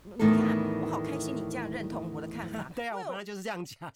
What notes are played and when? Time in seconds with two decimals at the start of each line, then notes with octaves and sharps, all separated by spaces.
0.19 E2 A2 D#3 E3 G3 A4